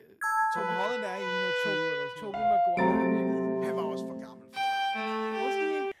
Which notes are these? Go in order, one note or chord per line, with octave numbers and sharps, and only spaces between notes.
A5 E6 G#6
B4
B4
F5
C3 F#3 A3 C4 A#5 A6 D7
G5
A3
G4